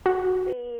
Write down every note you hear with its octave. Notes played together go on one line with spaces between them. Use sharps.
F#4